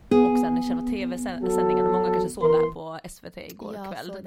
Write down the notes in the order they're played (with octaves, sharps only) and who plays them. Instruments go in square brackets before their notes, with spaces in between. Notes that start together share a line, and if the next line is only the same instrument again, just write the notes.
[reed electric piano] B3 [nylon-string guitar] G#4
[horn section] F#3 F#4 A4
[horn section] E3 C6 [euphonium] A#4